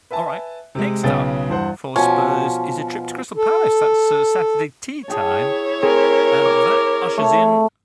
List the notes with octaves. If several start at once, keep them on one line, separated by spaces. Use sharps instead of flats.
B4 E5 G#5 A5
C3 G#3
B1 C#3 B3 G#4 G5 A6
E2 G2 C5 F#5
B2 F3 C#4
A4
E4 G#4 C#5 G5 A5
C4 G#4 A#4
D6
A3